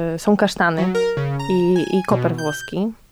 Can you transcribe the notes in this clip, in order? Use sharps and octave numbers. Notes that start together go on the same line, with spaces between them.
F#3
A#4
C#3
A#5
G#5
B2
G6